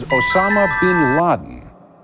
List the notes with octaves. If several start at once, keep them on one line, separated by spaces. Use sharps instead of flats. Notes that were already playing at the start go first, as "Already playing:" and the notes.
B5 B6
E6 G6
A5 A6
D6 G6
A5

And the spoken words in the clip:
Osama bin Laden.